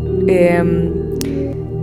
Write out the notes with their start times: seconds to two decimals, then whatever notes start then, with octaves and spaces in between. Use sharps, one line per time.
0.06 F#3 B3 D#4 F#4 G4
0.23 G4
0.41 G#4
0.58 B3 E4 G4
0.72 G#4
0.84 G#4
0.97 A4
1.10 A#3 C#4 F#4 G4
1.28 C#5